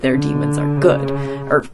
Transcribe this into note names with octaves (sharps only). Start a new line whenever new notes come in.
D3
C#3